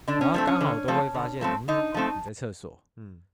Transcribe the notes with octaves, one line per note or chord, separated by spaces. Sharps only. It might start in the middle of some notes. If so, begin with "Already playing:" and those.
D3 D4
C#4
F3 A3 C4 C#4
C#4
D3
F3 A3 C4
D3
F3 A3 C4
D3 D#4
F3 A3 C4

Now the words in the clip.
然后刚好都会发现，您你在厕所，嗯。